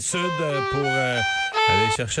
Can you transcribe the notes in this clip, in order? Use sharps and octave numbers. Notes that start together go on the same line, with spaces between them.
C5
G4
F#5
G5
A4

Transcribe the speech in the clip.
sud euh, pour aller chercher